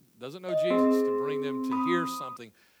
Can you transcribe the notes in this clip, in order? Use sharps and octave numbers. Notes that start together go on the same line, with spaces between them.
D#5
C4 G#4
B5 D#6